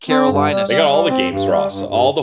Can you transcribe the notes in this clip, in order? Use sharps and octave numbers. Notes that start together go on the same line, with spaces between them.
C4
G2
G3
G3
G3
C4
G2
G3
G2
G2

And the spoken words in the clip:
Carolina. They got all the games, Ross, all the